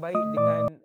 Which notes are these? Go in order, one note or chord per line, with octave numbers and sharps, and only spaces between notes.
A3 D#5 D#6
A#2 D5 D6